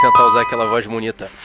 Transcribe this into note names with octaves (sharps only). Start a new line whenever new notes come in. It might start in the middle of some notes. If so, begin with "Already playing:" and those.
Already playing: B5
D#6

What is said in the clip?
tentar usar aquela voz bonita.